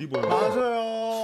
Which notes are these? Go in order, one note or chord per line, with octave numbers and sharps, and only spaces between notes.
C#5
C5
A4
C5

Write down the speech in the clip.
입어요. 맞아요.